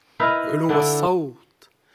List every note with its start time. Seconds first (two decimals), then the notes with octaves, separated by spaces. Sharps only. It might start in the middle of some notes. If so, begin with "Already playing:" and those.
0.20 D#4 E4 A#4 B4
0.69 D3 D4 E4